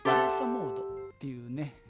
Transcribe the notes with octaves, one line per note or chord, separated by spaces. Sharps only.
G4 A4 C5 E5 F#5